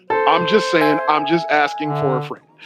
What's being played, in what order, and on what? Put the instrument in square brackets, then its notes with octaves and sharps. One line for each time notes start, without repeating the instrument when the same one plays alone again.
[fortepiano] A4 [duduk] C5
[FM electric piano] E5 G#5
[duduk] D3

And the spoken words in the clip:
I'm just saying, I'm just asking for a friend.